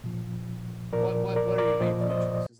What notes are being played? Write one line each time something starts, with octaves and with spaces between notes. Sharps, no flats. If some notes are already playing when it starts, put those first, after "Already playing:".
A#2 F3
A#2 F3 A#4 D5
A#4 D5
A#4 D5
A#2 F3 C5 D#5
D5
C5 D#5